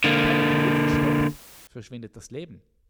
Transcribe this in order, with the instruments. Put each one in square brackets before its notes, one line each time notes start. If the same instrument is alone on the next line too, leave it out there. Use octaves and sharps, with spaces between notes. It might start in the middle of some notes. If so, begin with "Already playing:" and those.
[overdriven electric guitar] D3 A#3